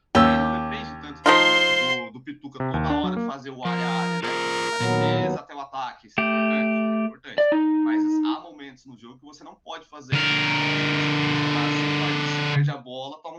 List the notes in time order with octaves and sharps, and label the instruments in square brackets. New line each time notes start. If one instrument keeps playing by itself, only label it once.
[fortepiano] D#2 C#4 E6 [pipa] G4
[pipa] F3 D#4 F4 [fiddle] C5 C6
[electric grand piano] C3
D#2
D4
F#3
A#3
[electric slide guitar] F3 [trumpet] A#4
[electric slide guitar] F4 G#4 C5 [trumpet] A#4
[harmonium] D#2 F#3 B3 [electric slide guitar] A#2
[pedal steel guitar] A3 G4
[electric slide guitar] D5
D#4
[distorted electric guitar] D3 A#4